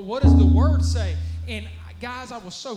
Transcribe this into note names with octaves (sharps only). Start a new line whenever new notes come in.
E2 B3 C#4